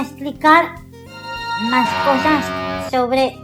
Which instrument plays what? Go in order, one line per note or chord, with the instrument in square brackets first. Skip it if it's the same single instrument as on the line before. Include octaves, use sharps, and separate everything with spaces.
[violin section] A#5 F6
[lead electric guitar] F#2 F#3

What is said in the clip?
explicar más cosas sobre